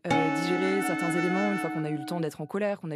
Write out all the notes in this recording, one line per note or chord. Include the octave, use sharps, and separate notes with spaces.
C#4 D#4 A4 F#5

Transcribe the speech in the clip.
digéré certains éléments, une fois qu'on a eu le temps d'être en colère, qu'on a